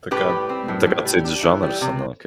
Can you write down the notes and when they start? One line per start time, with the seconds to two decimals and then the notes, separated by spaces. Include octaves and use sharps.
0.11 A2 G4 B4
0.29 G3
0.49 C4
0.68 A2
0.86 A2
1.05 G3
1.24 D4
1.43 E3
1.63 G3
1.81 C3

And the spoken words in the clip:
Tā kā, mm, Tā kā cits žanrs sanāk.